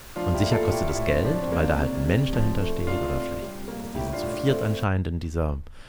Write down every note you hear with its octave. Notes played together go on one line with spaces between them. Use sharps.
F3 D4 F4
E4 G4
A#3
F4 A4
A2 E4 G4
E4 G4
A2
C4
F3 D4
C4
A#3
D4
C3
C3
F3
A3
C3 D4 F4
C3
G3
A#3
A2 E4 G4
D4 F4
A2
D4
A3 C4